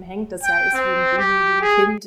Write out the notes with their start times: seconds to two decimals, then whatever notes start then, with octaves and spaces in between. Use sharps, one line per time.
0.43 G5
0.73 C4
1.18 G4
1.61 G#4